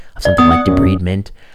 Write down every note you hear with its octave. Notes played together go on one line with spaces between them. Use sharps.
D5
B3 D#6
F#5
F#2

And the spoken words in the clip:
of something like debridement